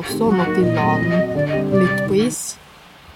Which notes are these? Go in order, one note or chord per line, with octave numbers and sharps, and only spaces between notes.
D#3 A3 C4 G4
F#3 F#4
A#3 D#4
A#2 D#5
F#3 A3 C4
F#3
C4 F#4
D#5
D3 D5
D#5
G3 C4 G4
C3 D5
G3 C4
D#3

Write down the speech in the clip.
også om at de la den litt på is.